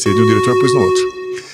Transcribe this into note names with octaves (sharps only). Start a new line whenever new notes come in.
F#4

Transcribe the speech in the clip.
Seria de um diretor, pus no outro.